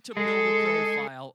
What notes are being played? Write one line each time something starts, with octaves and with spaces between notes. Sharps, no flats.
G#3 G#4 A4